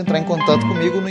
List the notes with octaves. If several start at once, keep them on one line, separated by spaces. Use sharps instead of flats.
G3
G#5 C6
A2 A#3
B4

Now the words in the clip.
entrar em contato comigo no